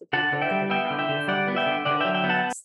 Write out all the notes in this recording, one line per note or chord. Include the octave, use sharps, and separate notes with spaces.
D3 F#5 A5
D3
E5 G5
G3
B3 E5 G5
D3
E5 G5
D3
G3 D5 F#5
B3
E5 G5
D3
D3 D5 F#5
F#3 E5 G5
E5 G5
B3
F#5 A5